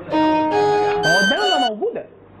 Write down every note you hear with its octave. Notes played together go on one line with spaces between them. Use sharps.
D#4
G#4 F#5
G6
F#5 F#6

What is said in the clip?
دوله زي ما النبي ما عمل. هو الدولة موجودة.